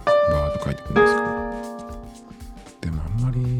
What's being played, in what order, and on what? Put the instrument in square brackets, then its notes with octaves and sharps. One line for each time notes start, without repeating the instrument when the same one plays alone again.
[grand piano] D5
[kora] A#3 G#4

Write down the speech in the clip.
バーッと書いていくんですけどでもあんまり